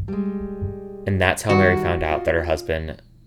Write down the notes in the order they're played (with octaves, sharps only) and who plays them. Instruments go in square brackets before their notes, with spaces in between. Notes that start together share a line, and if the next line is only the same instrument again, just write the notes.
[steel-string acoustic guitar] G3 G#3
[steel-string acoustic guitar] D#3 G3 F#5 [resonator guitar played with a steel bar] F#4
[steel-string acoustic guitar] F4 D#5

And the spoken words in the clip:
And that's how Mary found out that her husband